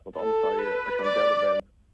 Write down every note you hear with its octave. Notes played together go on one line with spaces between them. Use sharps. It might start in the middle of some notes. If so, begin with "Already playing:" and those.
A4
B4
D5